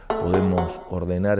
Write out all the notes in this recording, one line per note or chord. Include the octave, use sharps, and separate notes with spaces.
A3
G#3
F#3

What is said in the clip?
podemos ordenar